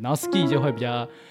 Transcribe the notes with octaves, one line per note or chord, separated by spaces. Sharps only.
F4
C#4
E4
A#4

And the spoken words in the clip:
然后 ski 就会比较。